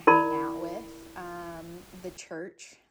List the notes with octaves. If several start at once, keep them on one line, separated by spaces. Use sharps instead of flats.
E4 A#4 D5 B5